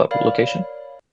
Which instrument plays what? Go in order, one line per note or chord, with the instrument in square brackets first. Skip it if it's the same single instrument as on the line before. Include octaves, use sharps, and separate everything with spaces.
[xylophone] A#4 C#5 D5 F5 B5